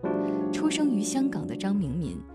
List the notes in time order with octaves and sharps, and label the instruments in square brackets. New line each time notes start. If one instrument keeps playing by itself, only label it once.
[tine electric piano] F3 G3 A3 D4 F#4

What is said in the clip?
出生于香港的张明敏，